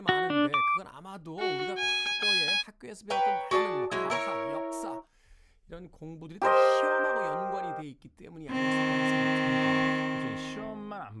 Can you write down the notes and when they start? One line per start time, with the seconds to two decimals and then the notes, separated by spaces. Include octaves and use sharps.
0.09 F#4
0.30 D4
0.54 D6
1.38 F#4
1.78 G#5
2.21 G#5
3.10 B4 C#5 G5 A#5
3.51 F#4 G#4 D5 A5
3.91 F#3 G#3 E4
4.10 E4 A#4 C#5
6.42 G4 A#4 C5 D#5
8.51 D#3 C4